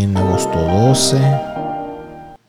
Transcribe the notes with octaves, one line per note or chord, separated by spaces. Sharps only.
C3 G3 A#3 D#4 A4
F4
D#5
G5
C3 G3 A#3 D#4 F5
D#5
G5
F5
D#3 A#3 D4 F4 G5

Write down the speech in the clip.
en agosto 12.